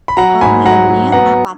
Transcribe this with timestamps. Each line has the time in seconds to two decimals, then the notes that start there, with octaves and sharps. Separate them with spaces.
0.08 B5
0.17 F#3 F#5 A#5
0.41 G#2 G#5 B5
0.65 F#3 F#5 A#5
0.90 F#3
1.12 B3 F#5 A#5